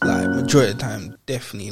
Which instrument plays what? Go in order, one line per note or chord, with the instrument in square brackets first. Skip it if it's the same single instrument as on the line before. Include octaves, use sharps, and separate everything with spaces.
[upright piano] F#2 F#3 A#3 F#6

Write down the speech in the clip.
Like majority of the time, definitely.